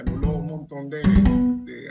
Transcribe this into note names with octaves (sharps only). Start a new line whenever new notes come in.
E3
E3
F#3
G3
B3